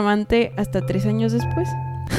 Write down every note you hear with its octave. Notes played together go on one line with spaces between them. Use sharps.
C3
C3
C3
C3
F2
F2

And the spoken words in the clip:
amante hasta tres años después.